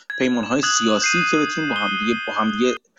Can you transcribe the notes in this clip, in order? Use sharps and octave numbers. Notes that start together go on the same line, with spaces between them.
G#6
E7
D#6 F#6 G#6 F#7
G6 C7 D#7
G7